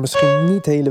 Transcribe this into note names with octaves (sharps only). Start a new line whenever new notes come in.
C#5